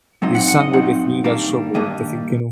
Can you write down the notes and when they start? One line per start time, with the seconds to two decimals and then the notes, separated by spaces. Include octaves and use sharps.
0.22 G2 F#3 C4 D#4 D#5
0.35 F#5
0.48 F#5
0.60 D#5
0.73 G2 F#3 C4 D#4 F#5
1.24 G2 D#3 G3 A#3 D4
1.74 G2 D#3 G3 A#3 D4 D#5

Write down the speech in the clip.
Il sangue defluì dal suo volto finché non